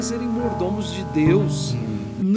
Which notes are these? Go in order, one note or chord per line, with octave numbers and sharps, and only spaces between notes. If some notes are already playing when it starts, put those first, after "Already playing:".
Already playing: E2 B2 A3
E2 B2 A3
E2 B2 D3 G3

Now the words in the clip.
serem mordomos de Deus uhum.